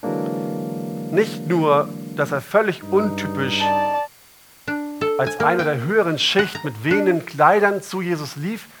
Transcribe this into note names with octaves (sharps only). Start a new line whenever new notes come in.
D3 E3 F#3 G#3 A#3 D4
G2 C#3 D#4
D5 A5
D4
A4
G#5
A#3
G5
F#5
A#5
D4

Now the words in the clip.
Nicht nur, dass er völlig untypisch als einer der höheren Schicht mit wehenden Kleidern zu Jesus lief,